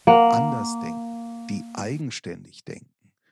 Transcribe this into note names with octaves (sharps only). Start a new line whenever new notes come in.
A#3 F#5